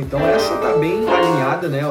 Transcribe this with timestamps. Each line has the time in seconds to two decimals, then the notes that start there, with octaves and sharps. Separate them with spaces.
0.15 A3 C4 D4
0.34 G#2 G#3 G4 D5
0.62 A4
1.07 D4 F4 F#4 G#4 C5 A#5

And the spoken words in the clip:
Então essa tá bem alinhada, né?